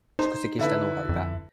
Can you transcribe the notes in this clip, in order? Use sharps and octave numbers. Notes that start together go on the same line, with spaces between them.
D#4 C5
D3 E4 B4
F2